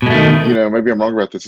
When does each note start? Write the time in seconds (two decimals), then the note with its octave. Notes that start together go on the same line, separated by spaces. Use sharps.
0.02 B2
0.06 G#3
0.10 A3
0.14 D#3